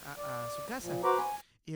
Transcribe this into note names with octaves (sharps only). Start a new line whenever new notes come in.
D5
A#2 F3
F#4 B4 C5 A#5 B5 D6
G#5